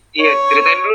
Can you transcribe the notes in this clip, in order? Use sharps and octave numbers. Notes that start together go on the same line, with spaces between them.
C#5